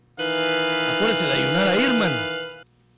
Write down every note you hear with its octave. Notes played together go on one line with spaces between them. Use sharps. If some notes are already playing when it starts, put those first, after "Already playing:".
D#3 E3 B4 F5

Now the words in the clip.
Acuérdese de ayunar ahí, hermano.